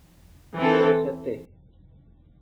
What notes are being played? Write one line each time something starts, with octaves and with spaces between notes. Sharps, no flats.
E3 C4 A4